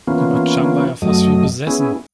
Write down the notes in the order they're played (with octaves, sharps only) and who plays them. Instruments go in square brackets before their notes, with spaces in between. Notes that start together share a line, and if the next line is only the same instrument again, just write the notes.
[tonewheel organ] E3 A#3 B3 C#4 F4
F#2 F#3 A3 D#5
B3 C#4 E4 G#4